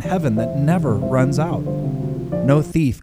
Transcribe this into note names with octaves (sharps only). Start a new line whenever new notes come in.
A1 D5
E3
E2 C5 E5
E2
F1
C3
C2 C5 E5
F3
F1
D3
G1 C5
C3
D2
F3
A#1 D5
F3